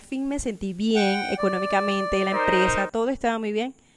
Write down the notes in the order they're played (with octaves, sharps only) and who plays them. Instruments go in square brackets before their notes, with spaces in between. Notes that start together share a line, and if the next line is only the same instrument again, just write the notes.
[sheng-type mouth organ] F#5 G5
D5
[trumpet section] D#4 A#4 C5